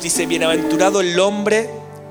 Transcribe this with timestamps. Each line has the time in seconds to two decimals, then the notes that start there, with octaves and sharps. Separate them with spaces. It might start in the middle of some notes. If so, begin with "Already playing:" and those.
0.16 C4
0.50 D#4 A4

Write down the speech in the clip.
Dice, bienaventurado el hombre